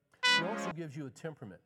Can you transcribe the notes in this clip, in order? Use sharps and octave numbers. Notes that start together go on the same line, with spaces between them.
F3 G#3 C#4 B4